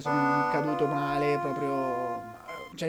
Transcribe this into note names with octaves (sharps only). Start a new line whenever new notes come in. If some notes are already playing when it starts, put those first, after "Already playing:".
B3 D4
F4
C6